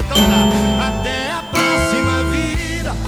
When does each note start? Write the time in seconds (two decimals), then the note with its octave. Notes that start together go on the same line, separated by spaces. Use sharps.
0.15 G2 F#3 G#3 A3 A5 G7
1.55 E3 E4 C5 C6 F6 C#7